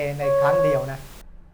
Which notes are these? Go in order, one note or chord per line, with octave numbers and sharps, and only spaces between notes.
C#5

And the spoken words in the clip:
ในครั้งเดียวนะ